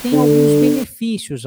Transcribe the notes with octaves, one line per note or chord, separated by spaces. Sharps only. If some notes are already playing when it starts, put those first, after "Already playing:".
D3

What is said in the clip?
tem alguns benefícios